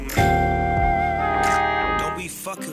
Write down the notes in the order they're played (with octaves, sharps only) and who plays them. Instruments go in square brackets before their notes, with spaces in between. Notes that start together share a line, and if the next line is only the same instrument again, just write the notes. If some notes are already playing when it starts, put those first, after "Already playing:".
[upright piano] D#1 [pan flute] F5 [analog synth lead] G5
[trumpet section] D#4 G4 G#4